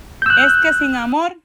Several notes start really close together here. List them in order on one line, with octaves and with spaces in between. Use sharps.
G6 E6 F#6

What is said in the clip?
Es que sin amor